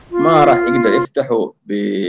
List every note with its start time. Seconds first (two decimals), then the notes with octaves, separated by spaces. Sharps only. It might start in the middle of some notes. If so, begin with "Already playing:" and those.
0.11 F4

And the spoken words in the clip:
ما راح يقدر يفتحه